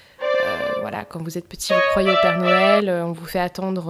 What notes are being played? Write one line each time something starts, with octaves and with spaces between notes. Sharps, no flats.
C5 D5
C#5 D#5
D5 E5
D5 E5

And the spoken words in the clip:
Euh, voilà quand vous êtes petit vous croyez au Père Noël on vous fait attendre